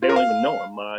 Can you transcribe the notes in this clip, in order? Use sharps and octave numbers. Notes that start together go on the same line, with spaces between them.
F4
A#4
F5